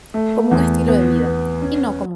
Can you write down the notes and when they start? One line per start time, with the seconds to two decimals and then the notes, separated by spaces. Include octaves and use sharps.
0.14 A3
0.51 E2
0.88 B3
1.24 B3
1.62 C#4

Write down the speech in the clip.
como un estilo de vida y no como